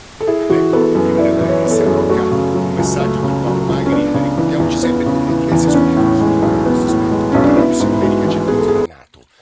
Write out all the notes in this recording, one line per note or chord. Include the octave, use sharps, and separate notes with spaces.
A4
E4 G#4
E3 F#4
B3 A4
F#2 B4
E4 D5
E3
C#5
B3
A4
G#4
F#2
A3 F#4
C#3
F#3
C#2
A3
C#3
F#3
C#2
C#4
B3 D4
C#3
E3
E2
B3
C#3
E3
E2
D4
B3 C#4
A2
G#3
B1
B3
A2
G#3
B1 C#4
D4
B3 E4
G#2
E4
G#3 F#4
A1
B3 G#4
A4
G#4